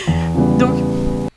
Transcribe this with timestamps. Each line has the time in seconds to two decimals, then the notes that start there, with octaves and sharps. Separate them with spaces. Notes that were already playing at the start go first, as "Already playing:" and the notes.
0.07 E2
0.35 C#3 E3 G3 B3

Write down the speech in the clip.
Donc,